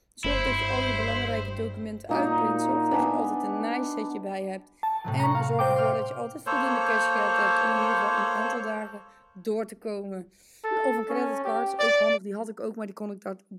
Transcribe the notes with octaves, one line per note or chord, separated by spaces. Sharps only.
F#1 G2 E4 C5
A#2 A#3 D#4 F#4
B3 D4 G#5 B5
A5
A2 C3 F#3
A#5 C#6
F5
C5 G5 D6
C6 F6
A#3 A4 C5 C#5
A4
C#4
G4
D5